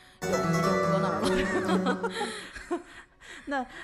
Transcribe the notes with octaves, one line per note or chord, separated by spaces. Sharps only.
F#2 F#5 A5
E5 G#5
E3
C#5 E5
F#2 B4 D5
E3
G#2
F#3
G#2
F#3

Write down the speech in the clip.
友谊就搁那儿了。那